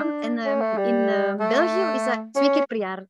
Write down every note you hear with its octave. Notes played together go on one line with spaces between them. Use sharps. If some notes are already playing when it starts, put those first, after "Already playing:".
Already playing: D4
C#4
A3
G3
A3
C#4